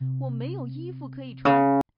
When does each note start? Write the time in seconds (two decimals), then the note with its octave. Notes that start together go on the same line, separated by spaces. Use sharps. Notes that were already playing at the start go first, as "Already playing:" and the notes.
Already playing: C3
1.45 C#3